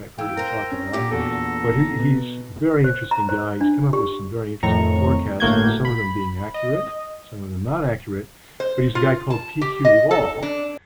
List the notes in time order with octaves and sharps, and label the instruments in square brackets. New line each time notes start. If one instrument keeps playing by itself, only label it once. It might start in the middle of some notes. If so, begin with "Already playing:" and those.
[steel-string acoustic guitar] E3 [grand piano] F5 E6 [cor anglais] G5
[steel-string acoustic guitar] A#4 C5 [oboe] A#5
[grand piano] C#4
[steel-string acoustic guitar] A#2 D3 [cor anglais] G4
[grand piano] E2 F#4 [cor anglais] A4
[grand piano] B2
[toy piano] C5
A#5
C5
D4
G4
[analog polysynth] F2 A2 D#3 A#5 C#6
G1 A2 A#3 F#4 G6 G#6
B5
D#5
[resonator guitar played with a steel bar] C5
F4
A5
G4
D#5
A4
D4